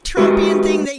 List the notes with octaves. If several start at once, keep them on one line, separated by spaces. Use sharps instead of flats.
G#3 F#4 G4 B4